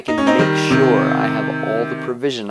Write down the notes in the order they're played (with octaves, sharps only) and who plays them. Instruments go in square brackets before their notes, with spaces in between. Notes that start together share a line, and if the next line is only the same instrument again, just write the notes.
[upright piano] D#4
C#4
C4 D#4
D#3 G3
C3 D#3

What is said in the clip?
can make sure I have all the provision